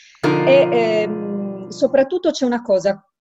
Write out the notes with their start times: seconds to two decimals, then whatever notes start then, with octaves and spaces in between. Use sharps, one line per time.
0.23 B2 D3 F3 D#4 F4 A#4